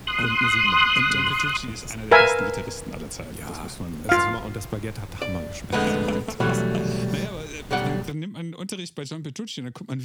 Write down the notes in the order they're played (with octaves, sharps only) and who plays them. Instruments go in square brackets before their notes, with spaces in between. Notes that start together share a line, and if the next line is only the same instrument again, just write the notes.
[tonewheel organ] C6 D#6 F#6
[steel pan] A#4 B4 E5 F5 G#5
F4 F5
[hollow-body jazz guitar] D5
F2 D3 G#3 A3 B3
B2 E3 F#3 G3 A3
B1 G3 D5 F#5